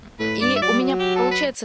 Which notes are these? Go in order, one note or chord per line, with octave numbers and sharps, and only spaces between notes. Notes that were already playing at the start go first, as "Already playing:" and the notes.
A2 B4
G2 D5
E5
F#3 D5
G3
F#3
G4
A4
B4